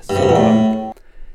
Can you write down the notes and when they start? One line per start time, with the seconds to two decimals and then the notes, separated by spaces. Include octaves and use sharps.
0.10 G2
0.16 C3
0.23 G2
0.29 E2
0.36 A2